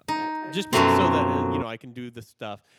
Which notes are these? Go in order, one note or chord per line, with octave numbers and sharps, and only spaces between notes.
D#4
F#2 B2 F3 F#3 A3 C4